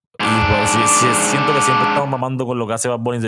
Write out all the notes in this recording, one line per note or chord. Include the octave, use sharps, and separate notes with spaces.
G#2 D4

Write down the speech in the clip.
y pues, siento que siempre estamos mamando con lo que hace Bad Bunny en su